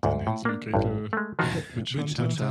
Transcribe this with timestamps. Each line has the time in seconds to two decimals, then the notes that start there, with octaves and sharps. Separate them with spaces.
0.03 D2 G#2
0.27 A2
0.45 A#3 D4
0.74 A1 G2
1.13 G#3 A3
1.39 D#3 F3 D#4 F4 F#4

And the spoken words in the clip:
Den Hänsel und Gretel Witch Witch Hunter?